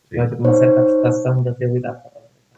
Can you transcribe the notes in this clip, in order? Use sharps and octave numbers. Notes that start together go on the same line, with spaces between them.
D#4 C5 C#5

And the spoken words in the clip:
É tipo uma certa abstração da realidade.